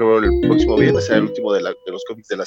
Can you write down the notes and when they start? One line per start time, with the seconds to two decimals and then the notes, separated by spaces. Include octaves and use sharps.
0.25 C2 F4
0.43 C3 F3 B3 D4
0.52 D#4
0.60 C2 F4
0.68 G4
0.77 C3 F3 B3 D4 G#4
0.88 G#4
0.94 G2 B4
1.11 D#3 G#3 C4 D#4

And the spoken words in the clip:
ejemplo el próximo viernes será el último de, de los cómics de la